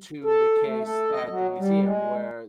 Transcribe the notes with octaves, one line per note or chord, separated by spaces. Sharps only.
A4
A3
A4
D#5
F#3
G3
G#3